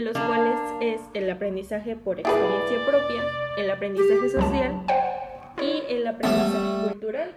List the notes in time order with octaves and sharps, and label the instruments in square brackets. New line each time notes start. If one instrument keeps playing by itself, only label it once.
[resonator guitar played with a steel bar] A#3 D4
[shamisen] E4 G#4 B4 [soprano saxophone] D5
[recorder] G4
[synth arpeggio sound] C#2 F#3 A5
C5 F#5 G5
E4 C#5
[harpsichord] G3 A3 [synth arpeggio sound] B3 C#5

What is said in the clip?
los cuales es el aprendizaje por experiencia propia, el aprendizaje social y el aprendizaje cultural,